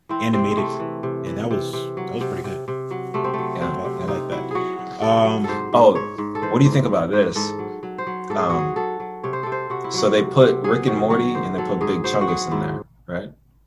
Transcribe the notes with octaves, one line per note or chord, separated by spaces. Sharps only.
E3 C4
C3 C4
G#3
C3 A3
E3
C3
E3
C3
C3
F#3
C3
C3
C3
F#3
C3 A3
C4
F#3 A3
F#3 C4
C3
C3 D#4
F#3 E4
F#3 F#4 G#4
F#3
C3 A4
F#3
G#2 A4 C5
G#2
G#2 C#5
G#2
A4
E3 C5
G#2
G#2
G#2
G#2 A4
F#3
F#3
C5
F#3
G#2 A4
G#4
F#3 F#4
G#4
F#3 A4
F#3
C3 C#5
C5
C3 A4
C5
C3 F#4
E4
F#3 F#4
C3
C3
F#3 G#4
D#3 F#4
F#3 F#4
G#2 C5
F#3 A4
G#2 G#4
F#3 C5
F#4
F#3 G#4
G#2 E4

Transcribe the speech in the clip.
animated, and that was that was pretty good. Yeah. But I like that. Um, Oh, what do you think about this? Um, so they put Rick and Morty and they put Big Chungus in there, right?